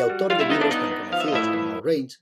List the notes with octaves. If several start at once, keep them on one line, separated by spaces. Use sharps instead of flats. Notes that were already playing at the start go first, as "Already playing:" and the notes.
Already playing: F#4 F#5
G3
G3 F4 F5
E4 E5
B3 D#4 D#5
D4 D5
B3 D#4 D#5
B3
F3 F5
E5
D#5
A2 E4 E5
E3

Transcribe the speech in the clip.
autor de libros tan conocidos como Range,